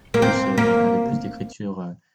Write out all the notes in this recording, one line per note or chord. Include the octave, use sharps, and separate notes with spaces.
A#3
C4
A#3